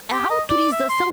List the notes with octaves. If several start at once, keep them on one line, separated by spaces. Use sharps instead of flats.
G4
D#5
D5
E5
C6